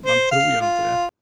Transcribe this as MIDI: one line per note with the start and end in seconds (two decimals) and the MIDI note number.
0.06 0.27 72
0.32 0.58 77
0.61 1.06 65